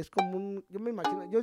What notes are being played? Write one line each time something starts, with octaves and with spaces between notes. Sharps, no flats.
G5
D4 G#4